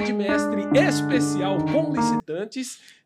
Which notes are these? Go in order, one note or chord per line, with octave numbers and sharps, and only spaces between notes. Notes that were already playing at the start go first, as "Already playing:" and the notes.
Already playing: G#3
D4
D3
D3
D#3
A#3